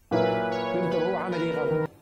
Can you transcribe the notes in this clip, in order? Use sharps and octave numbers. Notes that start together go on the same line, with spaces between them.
A#2 F#3 A#3 E4 B4
C#5
B4
A#4
D#3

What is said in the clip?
تقول طب هو عمل إيه غلط؟